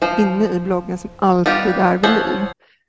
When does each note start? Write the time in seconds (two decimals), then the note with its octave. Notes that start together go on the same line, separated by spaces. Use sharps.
0.02 F3 C5
1.46 G3 B3 F4 G4
2.03 F3 E4 C5 C#5 F#5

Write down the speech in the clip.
inne i bloggen som alltid är vid liv.